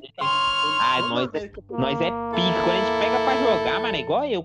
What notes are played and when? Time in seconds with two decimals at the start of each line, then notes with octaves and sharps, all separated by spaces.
0.21 C#5 C6 F6
1.72 A#3
2.33 E4 A4